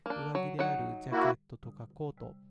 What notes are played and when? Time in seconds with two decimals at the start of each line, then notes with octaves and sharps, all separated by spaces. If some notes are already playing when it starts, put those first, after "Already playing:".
0.06 A#3 D4
0.35 F#3
0.59 F#3 D#4 F#5
1.12 A#3 E4 F#4